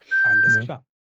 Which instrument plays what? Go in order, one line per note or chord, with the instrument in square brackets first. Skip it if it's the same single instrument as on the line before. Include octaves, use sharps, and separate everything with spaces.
[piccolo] G6